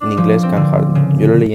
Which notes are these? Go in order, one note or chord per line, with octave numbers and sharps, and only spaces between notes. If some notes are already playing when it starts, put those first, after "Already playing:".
Already playing: D4
F3
C4
D3
C#3